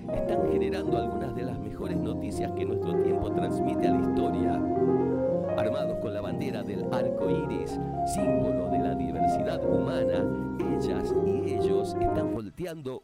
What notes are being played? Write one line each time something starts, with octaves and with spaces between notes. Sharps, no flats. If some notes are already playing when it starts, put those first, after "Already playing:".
Already playing: C2 A#2 F3
D#5
C#5
F4
D#2 D#3 G3 G4
D#4
D#2 D#3 G3 F4
F2 C#3 F3
F2 C#3 F3 D#4
G2 F3 F4
G4
G2 F3 G#4
G4
F4
D#4
F2 C3 G3 F4
D#4
F4
D#4
F2 C3 G3 F4
G#4
G#4
F4
F2 C3 D#3 D#4
F4
D#4
F4
F2 C3 D#3 G4
G#4
A#4
C5
G2 F3 C#5
C#5
D#5
G2 F3
C2 A#2 F3
C2 A#2 F3 A#4
C5
C#5
C#2 C#3 F3 A#4
G#4
C#2 C#3 F3 G5
F5
C#2 C3 G3 D#5
C#2 C3 G3 F5
C#2 C3 F3 F5
D#5
C#5
C5
C#2 C3 F3 A#4
C5
C#2 C3 D#3 G3 A#4
C#2 C3 D#3 G3 G#4
G#4
G#4
G2 F3 G4
F4
G2 F3 G4
F4
F4
F4
G#2 F3 D#4